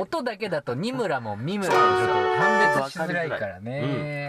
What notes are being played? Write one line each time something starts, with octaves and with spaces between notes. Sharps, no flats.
F#4 A#4 D#6
A4
D5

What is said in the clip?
音だけだと、二村も三村もちょっと判別しづらいからね。